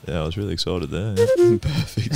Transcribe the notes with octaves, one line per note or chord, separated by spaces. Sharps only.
A#4
C5
F4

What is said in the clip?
Yeah, I was really excited there. Yep. Perfect.